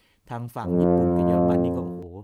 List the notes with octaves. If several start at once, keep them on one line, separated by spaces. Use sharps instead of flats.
F2